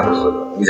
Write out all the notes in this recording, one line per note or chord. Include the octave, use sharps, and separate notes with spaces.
C4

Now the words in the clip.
berhala. Di